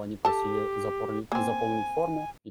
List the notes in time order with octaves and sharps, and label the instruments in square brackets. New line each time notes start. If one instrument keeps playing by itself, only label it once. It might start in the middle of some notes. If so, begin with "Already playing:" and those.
[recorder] G4 [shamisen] A4 A5
[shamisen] A#3 C4 [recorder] G#5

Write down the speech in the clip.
они просили заполнить, заполнить форму, и